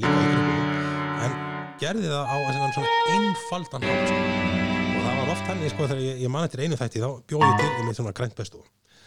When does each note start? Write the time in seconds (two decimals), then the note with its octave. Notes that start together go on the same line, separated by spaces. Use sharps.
0.03 F#2 D3
2.25 G#5
2.80 A#4
3.82 B1 G2 E4 G4 C#5
7.41 G#2 A#5 C#6 A6
7.59 B4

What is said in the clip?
líka í krukkum en gerði það á svona, svona einfaldan hátt sko. og það var oft hann sko, þegar ég, ég man eftir einu þætti þá bjóð ég til einmitt svona grænt pesto